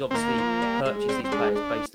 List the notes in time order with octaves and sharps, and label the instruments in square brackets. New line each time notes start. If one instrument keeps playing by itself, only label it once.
[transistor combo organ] C4
[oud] D#3 D#4 [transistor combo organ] A#3
[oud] F3 F4
G3 G4
G#3 G#4
[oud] G3 G4 [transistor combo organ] C4
[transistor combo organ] C4
[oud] G#3 G#4 [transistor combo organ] D4
[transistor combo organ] D4